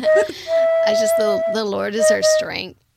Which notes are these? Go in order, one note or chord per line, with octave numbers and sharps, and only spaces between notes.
D#5
E5
D#5
D#5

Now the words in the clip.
just the the Lord is our strength.